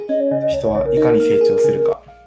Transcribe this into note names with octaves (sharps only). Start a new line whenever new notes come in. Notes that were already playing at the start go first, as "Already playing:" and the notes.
Already playing: G#4
C#4 D#5
C#5
C#3 D#5
D#5
C#2 C#5
C#5
C#3 C#5
A#4
D#4
A#3
G#4
C#3